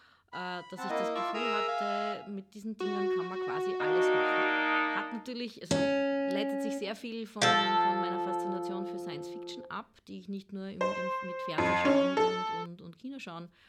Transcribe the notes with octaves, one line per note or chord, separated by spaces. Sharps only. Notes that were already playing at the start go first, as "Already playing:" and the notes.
B5
C4 F#5 A5
A#3 E4 D#5
E4 F4 A5 C#6 D6 E6
G#4 A#4 E5 A#5 D#6 E6
E5 F5 G#5
F#4
A#3 D4 D#4
C#4
F3 A4
C5
F2
C#4
A4